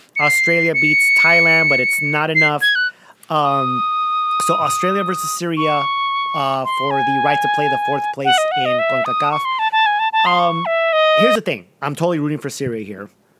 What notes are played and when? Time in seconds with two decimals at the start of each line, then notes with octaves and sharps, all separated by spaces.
0.16 C#7
0.21 C7
0.74 C#7
2.35 C7
2.61 G#6
2.75 F#6
3.43 D#6
5.57 C#6
6.65 C6
6.91 G#5
8.25 F#5
8.38 D#5
8.52 F#5
8.65 D#5
8.79 E5
9.05 D#6
9.31 C#6
9.45 C6
9.59 A5
9.72 A5
9.86 G#5
9.99 A5
10.13 A5
10.26 C6
10.39 C#6
10.66 E5
10.93 D#5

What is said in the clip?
Australia beats Thailand, but it's not enough. Um, so Australia versus Syria uh, for the right to play the fourth place in CONCACAF. Um, here's the thing: I'm totally rooting for Syria here.